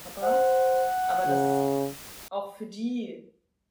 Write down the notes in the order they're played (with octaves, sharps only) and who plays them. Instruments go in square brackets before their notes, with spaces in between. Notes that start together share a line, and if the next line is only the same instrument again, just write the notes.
[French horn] C5 [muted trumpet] F#5
[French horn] C#3